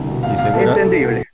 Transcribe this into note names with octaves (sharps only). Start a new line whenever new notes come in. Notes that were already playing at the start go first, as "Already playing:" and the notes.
Already playing: C2 D3
B2
C2 F5
C2 F5
C2 A4
C2 A4
C2 A4
B2